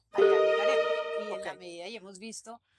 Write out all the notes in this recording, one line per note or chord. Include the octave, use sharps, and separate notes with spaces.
G4 A4 A#4 D#5